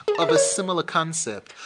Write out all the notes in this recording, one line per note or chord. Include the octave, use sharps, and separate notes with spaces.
G#4
A5
E5
A#4
C#5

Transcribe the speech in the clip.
of a similar concept.